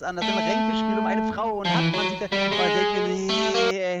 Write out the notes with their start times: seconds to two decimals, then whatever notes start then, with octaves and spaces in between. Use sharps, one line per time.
0.22 A3
1.66 F3
1.75 E3
1.94 F#3
2.32 G3
2.51 G#3
3.29 A3
3.54 A#3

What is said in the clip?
anders. Ein Ränkespiel um eine Frau und hat man sie ver Oh, denk mir, nee, ey,